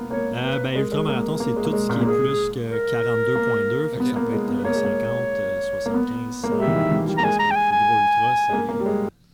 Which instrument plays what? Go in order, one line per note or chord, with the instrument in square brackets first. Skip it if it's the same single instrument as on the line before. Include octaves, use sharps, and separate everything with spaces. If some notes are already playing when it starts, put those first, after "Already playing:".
Already playing: [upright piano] A#3 B3
[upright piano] A#3 [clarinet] C#5
[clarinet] B4
[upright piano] G#3 [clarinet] A#4
[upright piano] G#3
A#3
A#3
G#3
A#3
G#3
A#2
A#3
[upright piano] G#3 [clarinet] G#4
[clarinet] A#4
[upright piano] A#3
B3
A#3
G#3
B3
[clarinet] B4
[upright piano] A#3 [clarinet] C#5
[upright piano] G#3
A#3
A#3
B3
A#3
G#3
[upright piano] G3 [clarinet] E5
[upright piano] E3
D#3
E3
G3
[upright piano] A#3 [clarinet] A#5
[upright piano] G#3 [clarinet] G#5
[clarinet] A#5
G5
G#5
G#5
[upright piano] G#3
A#3
A#3
G3
G#3